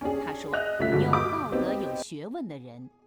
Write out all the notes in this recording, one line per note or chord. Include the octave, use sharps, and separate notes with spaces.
C#4 D4 G#4
D#5 E5 F#6 F7
C2 C#3 A3 F4 E5 B6
G2 B2 D3 G#3 B6
D6 G6
B3 C4 D#4 G4